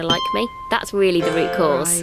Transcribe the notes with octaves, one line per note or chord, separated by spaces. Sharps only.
C6
C3 F3 A4